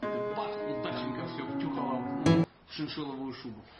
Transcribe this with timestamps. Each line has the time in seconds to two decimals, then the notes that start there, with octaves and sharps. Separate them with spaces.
0.03 G#3
0.31 G#4
0.60 D#4
0.89 B2
1.18 E3
1.47 C#3
1.76 B3
2.05 C#3
2.26 E3